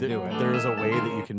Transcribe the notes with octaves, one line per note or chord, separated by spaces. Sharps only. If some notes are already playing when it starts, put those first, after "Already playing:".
F#3
E3 A3 B3 D4
A#4 D#5 E5 G#5
C#2 G#2 E4 A4 A5
D#3 G#3 A#4 F5 C6
C#4 A#4